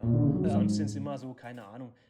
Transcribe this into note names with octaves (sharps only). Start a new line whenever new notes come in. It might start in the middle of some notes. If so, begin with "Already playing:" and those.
A#2
D3
C#3
F#3
G#2